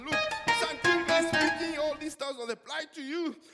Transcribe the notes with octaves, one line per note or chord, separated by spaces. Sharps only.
D#5 G#5
A5
A#4 A#5
F4 G#5
E4 G#5
D#4 G#5
A5
G#5